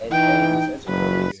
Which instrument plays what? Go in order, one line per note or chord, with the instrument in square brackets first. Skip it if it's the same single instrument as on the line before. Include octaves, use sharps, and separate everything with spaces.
[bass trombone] E3 [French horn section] D#4 [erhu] G5
[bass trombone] F#1 [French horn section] F#3 [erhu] B4